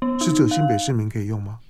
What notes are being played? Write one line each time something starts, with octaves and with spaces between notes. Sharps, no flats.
B3
D#4
F5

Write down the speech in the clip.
是只有新北市民可以用吗？